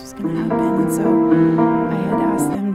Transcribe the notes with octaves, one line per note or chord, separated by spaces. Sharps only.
E3
A#3 E4
E3
A#3 E4
E3
A#3 E4
E3
A#3 E4
D3